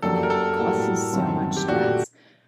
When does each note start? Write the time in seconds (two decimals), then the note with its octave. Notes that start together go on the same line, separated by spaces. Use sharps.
0.02 F#2 F#3 A#3 D4 G4 A4
0.23 A#4
0.30 A4
0.59 A2 G3 A#3 F#4
1.13 G1 F#2 D#3 F#3 C4
1.57 G4
1.68 A#2 A3 D4 F#4 G4